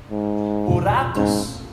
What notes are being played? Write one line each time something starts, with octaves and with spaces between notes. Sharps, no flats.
G#2
G#2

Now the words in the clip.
por atos